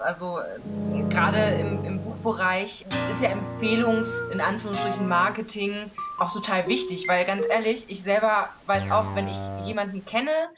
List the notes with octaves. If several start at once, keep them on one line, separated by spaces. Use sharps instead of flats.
G2 D3 E3 F3 G#3
F2 A#2 D4
A#4
B2 G#4 F5
G#3
D6
C6
F#4
C7
A#4
G2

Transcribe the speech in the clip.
Also äh, gerade im, im Buchbereich ist ja Empfehlungs, in Anführungsstrichen, Marketing auch total wichtig, weil ganz ehrlich, ich selber weiß auch, wenn ich jemanden kenne,